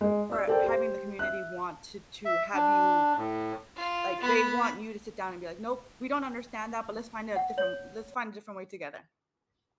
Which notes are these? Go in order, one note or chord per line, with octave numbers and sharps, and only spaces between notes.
G#3
D5 E6
A4 A#4 C5 D5 G5
G4 C5
E5 F#6
E5
D4
A2
F4
B3 B5
F#5
C#5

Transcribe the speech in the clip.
for having the community want to to have you like they want you to sit down and be like nope we don't understand that but let's find a different let's find a different way together.